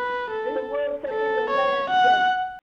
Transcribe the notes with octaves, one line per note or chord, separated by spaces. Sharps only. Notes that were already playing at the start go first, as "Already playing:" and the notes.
Already playing: B4
A4
A4
C#5
F#5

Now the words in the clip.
And the word say in the last day,